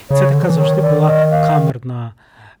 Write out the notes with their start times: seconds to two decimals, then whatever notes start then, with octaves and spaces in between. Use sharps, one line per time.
0.10 C#3 C#5
0.34 D3
0.43 F3
0.50 E3
0.58 D#3 C#5
0.77 C#5
0.82 D5
1.06 D#5
1.31 F5